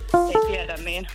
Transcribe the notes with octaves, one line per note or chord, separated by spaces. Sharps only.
F4
A4